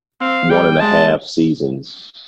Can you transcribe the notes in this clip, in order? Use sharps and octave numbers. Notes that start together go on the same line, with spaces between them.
C4 F5
G3 G5
G#3 A5